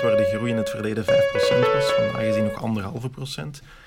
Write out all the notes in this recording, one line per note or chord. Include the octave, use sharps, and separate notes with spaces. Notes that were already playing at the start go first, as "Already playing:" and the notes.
Already playing: C#5
C#5
B4
C#5
B4
A4
C#5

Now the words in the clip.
waar de groei in het verleden 5% was. Vandaag is die nog anderhalve procent.